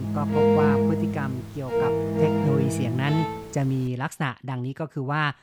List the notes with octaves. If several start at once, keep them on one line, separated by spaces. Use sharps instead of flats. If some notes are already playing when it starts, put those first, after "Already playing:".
Already playing: G#2 E3 G#3
A#3 A#4
G#2 E3 G#3 A#3 A#4
A#3 A#4
A3 A4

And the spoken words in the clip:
ก็พบว่าพฤติกรรมเกี่ยวกับ เทคโนโลยีเสียงนั้นจะมีลักษณะดังนี้ก็คือว่า